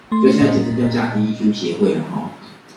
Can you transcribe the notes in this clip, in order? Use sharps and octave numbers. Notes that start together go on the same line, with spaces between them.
A3 C6
C#4
A#2 D#5
A#2
A#2
A#2